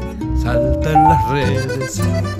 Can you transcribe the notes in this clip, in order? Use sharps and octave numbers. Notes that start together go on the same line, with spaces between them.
D5
G5
A5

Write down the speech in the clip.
salta en las redes,